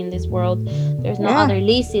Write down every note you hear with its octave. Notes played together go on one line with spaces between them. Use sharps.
E2
A2
D3
B2
G#2
D#1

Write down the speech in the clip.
in this world there's no Yeah. other lacey